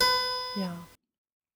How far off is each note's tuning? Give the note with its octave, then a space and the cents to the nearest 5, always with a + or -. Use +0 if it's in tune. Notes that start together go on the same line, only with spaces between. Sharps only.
B4 +30